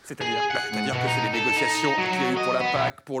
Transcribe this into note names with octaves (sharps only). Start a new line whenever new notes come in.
G#4
F#5
B2
D#4
A4
D#4
F#3
D#5
B3
B1